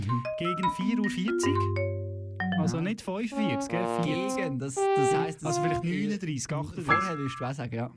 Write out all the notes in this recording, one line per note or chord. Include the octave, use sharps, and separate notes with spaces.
C6
D#5
E6
B5
B3
A#6
F4
G2
C6
C#5
F#3
F3
C#4
A#2
C4
G4
F4
D6 E6 G#6 C7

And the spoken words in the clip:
Mhm. Gegen 4.40 Uhr. Also Ah. nicht 45, gell? 40. Gegen, das, das heisst... Also vielleicht 39, 38. Vorher willst du auch sagen, ja.